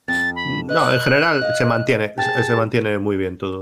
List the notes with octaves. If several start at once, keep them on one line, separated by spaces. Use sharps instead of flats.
F2 A6
B5
B4 D#5 F#6
D#5 F5
G4 G#4 A5